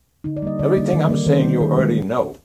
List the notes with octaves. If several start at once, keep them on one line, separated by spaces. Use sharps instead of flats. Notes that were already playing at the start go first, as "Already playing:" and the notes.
D3 D#4
D5
G3 A#3 D#5
D3 D5
G3 A#3
D#3
G3 A#3
D#3 C5
G3 A#3
D#3 G#4
G#3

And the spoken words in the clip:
Everything I'm saying you already know.